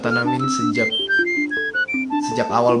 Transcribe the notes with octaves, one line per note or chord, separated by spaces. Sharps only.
F6
A5
E6
C7
G7
G6
C7
G#6
F#6
D7
A5
A5